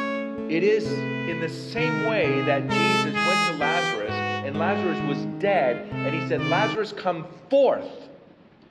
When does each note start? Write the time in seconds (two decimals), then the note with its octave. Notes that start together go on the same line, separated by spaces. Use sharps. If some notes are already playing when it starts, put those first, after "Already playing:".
Already playing: A3 C#4 C#5
0.38 A3
0.85 C3 B4
1.31 C3
1.77 D#3 A#4
2.23 C3 G#4
2.69 G#3 A4
3.15 E3 G#4
3.61 B3 G4
4.07 G#2 F#4
4.54 G#3 F#4
5.00 D#3
5.46 G#3 F4
5.92 C3 A4
6.39 D#3 D5